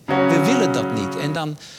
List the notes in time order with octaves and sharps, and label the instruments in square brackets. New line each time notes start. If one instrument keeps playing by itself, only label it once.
[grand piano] C#3 F#3 C#4 F#4